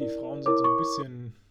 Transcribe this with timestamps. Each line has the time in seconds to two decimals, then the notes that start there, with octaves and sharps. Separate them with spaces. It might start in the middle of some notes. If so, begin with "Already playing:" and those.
Already playing: E4 A#4 D5
0.46 E4 A#4 C#5 D6
0.64 C#6